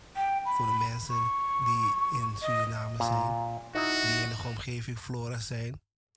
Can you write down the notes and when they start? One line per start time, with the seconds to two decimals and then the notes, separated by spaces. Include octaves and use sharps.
0.16 G5
0.45 B5
1.10 C#6
2.42 D#5
3.00 A#2
3.75 D#4 E4 F#4 A#5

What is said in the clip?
voor de mensen die in Suriname zijn, die in de omgeving Flora zijn.